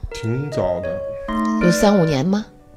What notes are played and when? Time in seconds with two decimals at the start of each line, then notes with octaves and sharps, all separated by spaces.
0.12 A#4
0.52 D#5
0.84 C#5
1.28 A3 D#4 C6 A#6
1.61 B4 D5 F6 D7